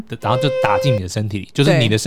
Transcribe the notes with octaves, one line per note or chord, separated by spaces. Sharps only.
C5